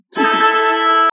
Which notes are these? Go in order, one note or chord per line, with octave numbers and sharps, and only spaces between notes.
E4 A4
D#4
E4
E4